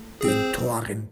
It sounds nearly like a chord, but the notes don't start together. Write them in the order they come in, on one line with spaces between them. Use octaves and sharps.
G#4 C4 C5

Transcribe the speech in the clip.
den Toren